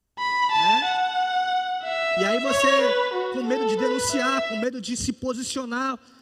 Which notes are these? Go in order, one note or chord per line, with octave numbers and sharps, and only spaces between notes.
B5
A5
F#5
E5
C#5
B4
F#4
A4
B4
E5